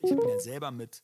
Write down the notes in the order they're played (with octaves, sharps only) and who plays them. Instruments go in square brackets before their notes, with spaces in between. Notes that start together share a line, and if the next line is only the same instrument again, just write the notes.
[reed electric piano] F#4
C#4
A#4
B4